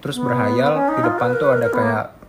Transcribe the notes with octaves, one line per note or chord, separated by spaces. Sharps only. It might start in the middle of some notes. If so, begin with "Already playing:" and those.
B3
C#4
D#4
F4
B4
A#4
B4
A#4
A#4
B3
A#3